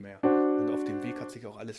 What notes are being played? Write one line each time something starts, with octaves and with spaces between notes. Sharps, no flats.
D4 F#4 C5